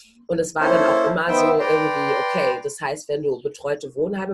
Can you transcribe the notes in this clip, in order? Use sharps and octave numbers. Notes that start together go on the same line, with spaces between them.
A#3 C#4 E4 A4 C5
B3 D#4 C5 E5 G5
B4 D5 G5 A#5 C6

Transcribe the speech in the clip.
Und es war dann auch immer so irgendwie, okay, das heißt, wenn du betreute Wohnheime